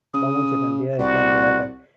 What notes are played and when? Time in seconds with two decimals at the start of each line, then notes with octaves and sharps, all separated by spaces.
0.14 C#3 D#6
0.99 C2 F#4 D5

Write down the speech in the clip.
va mucha cantidad de gente de acá,